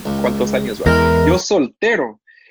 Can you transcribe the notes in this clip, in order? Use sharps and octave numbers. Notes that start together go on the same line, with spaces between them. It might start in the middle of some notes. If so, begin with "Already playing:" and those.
C#2
E2 E3 G#3 A#4